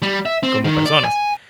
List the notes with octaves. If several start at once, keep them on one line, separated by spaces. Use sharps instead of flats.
G3
E5
C4
D#3
D5
G#5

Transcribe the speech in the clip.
como personas.